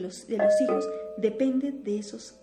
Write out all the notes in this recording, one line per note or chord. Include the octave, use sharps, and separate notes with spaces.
D#5
A4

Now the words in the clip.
los, de los hijos, depende de esos